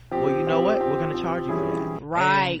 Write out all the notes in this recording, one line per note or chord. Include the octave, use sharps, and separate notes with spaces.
F3 C4 G4
F3 C4 G4
F3 C4 G4
F3 C4 G4
E3 G3 C#4 E4 G#4
E3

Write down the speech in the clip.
well you know what? We're gonna charge you for that. Right.